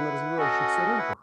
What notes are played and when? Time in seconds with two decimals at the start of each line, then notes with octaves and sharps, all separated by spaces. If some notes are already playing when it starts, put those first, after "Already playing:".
Already playing: E4 B4 F#5
0.37 C#4 F#4 A4 D#5
0.98 E4 B4 F#5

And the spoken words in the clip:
на развивающихся рынках,